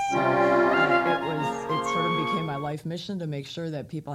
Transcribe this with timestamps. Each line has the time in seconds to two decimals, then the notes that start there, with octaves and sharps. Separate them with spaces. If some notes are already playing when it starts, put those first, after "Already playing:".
Already playing: G5
0.10 C3 G3 C#4 F4
0.68 D#5
0.74 F5
0.90 F5
1.05 G#5
1.21 A#5
1.37 C#3 F3 A#3 A#5
1.69 C6
1.85 C#6